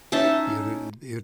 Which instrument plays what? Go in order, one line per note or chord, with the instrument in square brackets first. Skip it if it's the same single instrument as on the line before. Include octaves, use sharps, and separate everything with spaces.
[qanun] C#4 D#4 E5 A5